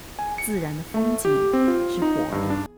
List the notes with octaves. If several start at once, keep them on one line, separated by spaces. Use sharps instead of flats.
G#5
C#7
A3
G4
C4
F4
D#4
G2
D4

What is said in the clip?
自然的风景是活的、